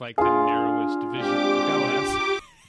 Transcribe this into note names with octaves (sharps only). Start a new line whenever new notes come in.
D4 F4 G#4 F5
G#3 C4 D4 G4 D6